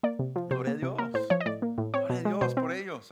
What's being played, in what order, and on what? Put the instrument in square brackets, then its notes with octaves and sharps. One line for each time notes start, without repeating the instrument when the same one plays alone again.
[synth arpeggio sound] A#3 D5
C3
F3
C3 C5
A#3
C3
A#3 A#4
A2 C5
F3 C#5
D#5
A2 D5
A#3
A2
C4 C#5
B2
G#3
B2 C5
C4